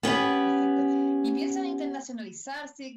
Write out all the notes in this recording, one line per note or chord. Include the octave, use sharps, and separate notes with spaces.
B3 C#4 G4 B4